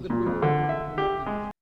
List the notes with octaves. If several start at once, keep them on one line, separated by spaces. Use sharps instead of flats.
A#2
F2
D3
E5
G4
G#3